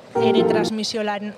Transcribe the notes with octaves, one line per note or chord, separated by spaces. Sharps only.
A#2 G4 A#4
F3 F4 A4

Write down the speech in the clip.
ere transmisiolan